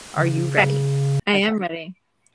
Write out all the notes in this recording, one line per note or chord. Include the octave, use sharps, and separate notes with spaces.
D3
C#3
C#3